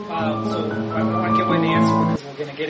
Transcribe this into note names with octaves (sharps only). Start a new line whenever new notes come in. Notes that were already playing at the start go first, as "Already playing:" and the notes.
Already playing: G#3 C6
C#6
A2
D6
G#3
E6
A2 F#6
E6
A2 C#6
D6
A2
D6
E3 C#6
C6
A2
B5
E3